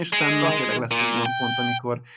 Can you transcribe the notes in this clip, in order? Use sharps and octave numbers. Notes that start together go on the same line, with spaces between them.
G#3
A#2
G5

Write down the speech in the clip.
és utána Persze. tényleg lesz egy olyan pont, amikor